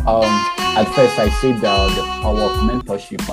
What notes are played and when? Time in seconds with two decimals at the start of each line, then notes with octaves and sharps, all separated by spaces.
0.22 F4
0.58 F#4
0.92 G#4
1.64 F#4
2.35 F#4